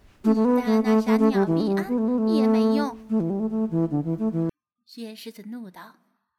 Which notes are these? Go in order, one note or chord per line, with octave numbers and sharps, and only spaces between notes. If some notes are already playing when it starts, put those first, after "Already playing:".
A3
A3
B3
A3
A3
A3
A3
G3
E3
A3
G3
B3
A3
B3
A3
A3
E3
G3
A3
A3
E3
D3
E3
A3
E3